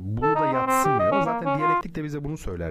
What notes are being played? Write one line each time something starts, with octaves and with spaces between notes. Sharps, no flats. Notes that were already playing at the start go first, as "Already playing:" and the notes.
A4
D#4
C4
C4
G4
D#5
C#4
A#3
C#4
F4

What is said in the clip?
Bunu da yatsımıyor. Zaten diyalektik de bize bunu söyler.